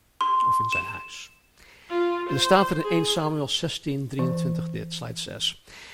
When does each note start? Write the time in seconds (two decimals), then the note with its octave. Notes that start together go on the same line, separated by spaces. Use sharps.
0.21 C6
0.72 E7
1.90 F4
2.29 C5
2.84 G#4
4.19 E3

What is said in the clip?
Of in zijn huis. En er staat er in 1 Samuel 16, 23 dit, slide 6.